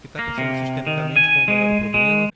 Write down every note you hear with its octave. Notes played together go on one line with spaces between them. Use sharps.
A#3
C3
D#3
G#5
G#3
G#3